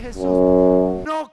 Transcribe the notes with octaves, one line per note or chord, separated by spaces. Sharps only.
F#2